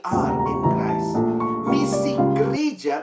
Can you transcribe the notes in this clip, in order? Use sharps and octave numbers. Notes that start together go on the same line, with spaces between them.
E1 D2 C#3 G3 A#3 G5
A#5
A#5
C#6
A1 A2 E3 G3 A#5
A5
A#1 A#2 A3
C#6
C#2 C#3 G3 A#3 C#6
D5
C#2 C#3 G3 F4